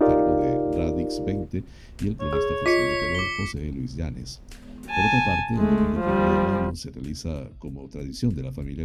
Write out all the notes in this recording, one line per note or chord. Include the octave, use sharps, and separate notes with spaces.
D#4 F4 G4 A#4 D5 F5
C#5
G#4
F4 D#5 B6 C#7
D6 G7
G#5 A5
G#3 A3
F3 G3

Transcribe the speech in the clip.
cargo de Radix 20 y el cronista oficial de terror José Luis Llanes. Por otra parte, el domingo primero de mayo se realiza, como tradición de la familia